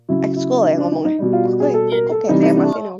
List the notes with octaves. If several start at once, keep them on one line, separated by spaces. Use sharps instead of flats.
C#3 F#3 E4
E4
D#4
D4
D#4
D#4
B2 G3
F4
F#4
G#4
A4
A#4
A4
C3 E3 G3 D#4
D#4
D4